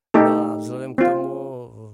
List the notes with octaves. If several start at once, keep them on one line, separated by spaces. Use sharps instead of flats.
A3 D#4 G4 A4
C4 F4